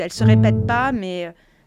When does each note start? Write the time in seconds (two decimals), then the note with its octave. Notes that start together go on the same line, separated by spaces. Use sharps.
0.17 F#1 F#2 A2 A3
0.52 F#1 F#2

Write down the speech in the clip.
Elle se répète pas, mais